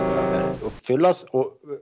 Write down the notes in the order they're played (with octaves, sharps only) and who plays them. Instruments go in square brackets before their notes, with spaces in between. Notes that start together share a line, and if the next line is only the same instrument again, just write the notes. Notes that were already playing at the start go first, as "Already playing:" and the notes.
Already playing: [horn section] C3 D#3 F#3